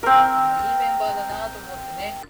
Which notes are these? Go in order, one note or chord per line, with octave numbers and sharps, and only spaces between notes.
C4 A#4